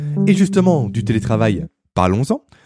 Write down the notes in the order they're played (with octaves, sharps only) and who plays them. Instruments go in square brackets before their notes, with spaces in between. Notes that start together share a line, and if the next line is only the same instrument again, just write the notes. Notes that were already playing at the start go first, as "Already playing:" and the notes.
Already playing: [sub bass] D3
[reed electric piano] G3
[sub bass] B2
A2
G2
B2
E3